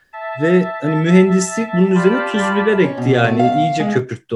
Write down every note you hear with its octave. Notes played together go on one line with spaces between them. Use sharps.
E5 A5
F4 G4 D5 A5 B5
C#4
B2
A3
F5
G#3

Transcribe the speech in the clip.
Ve hani mühendislik bunun üzerine tuz biber ekti yani. iyice köpürttü